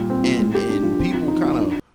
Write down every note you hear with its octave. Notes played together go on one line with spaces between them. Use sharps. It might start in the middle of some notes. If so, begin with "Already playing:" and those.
Already playing: A#2 G3
C4
A#2
G#3
G4
D4
F3
C4
F3
D#4
F3
D4